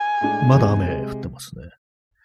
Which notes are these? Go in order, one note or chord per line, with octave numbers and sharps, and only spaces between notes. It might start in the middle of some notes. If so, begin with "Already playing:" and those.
Already playing: G#5
A2 G#3 D4
E2 C3 G#3
C3 G#3